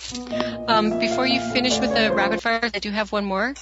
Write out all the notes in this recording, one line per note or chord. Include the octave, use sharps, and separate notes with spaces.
B3
A#2 D#5
A#2
F3
A#3 E5
A#2 F5
A#2 F5
D2 F5
D2 D5
C#3 C#5
F3 C5